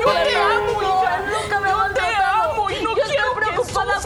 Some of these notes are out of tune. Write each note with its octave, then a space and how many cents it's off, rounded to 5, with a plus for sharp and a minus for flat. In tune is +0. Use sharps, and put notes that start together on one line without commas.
G#3 +0 C5 -35